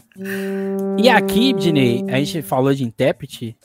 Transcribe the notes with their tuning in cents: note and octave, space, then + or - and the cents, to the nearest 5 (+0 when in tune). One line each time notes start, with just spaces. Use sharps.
G3 -10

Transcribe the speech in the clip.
e aqui, Dinei, a gente falou de intérprete.